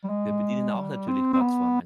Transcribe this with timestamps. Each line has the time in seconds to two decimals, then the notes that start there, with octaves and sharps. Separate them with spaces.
0.04 G3
0.09 G#3
0.74 G3
1.08 C4
1.33 C4
1.41 B3